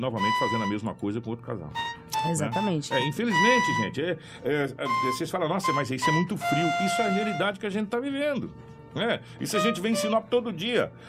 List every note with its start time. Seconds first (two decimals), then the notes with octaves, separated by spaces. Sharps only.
0.19 B5
1.75 A#5
2.14 A5
2.53 A5
2.91 A#5
3.31 B5
4.87 C6
5.64 C6
6.03 B5
6.42 F5
9.54 D#5
9.93 D5